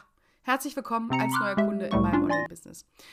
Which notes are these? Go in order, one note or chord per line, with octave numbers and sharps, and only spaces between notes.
C3 C4 A#5 C#7
B5 C6 D6 F6 F#6
G#3 G4 E5
C2 A2 G3 A3 C#6
C#4 D4 F4
D5 G#5 C6 A6 A#6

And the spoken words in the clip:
Herzlich willkommen als neuer Kunde in meinem Online-Business.